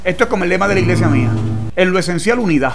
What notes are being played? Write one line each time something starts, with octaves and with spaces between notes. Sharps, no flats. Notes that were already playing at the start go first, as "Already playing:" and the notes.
F#1 A2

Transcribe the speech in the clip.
Esto es como el lema de la iglesia mía. En lo esencial, unidad.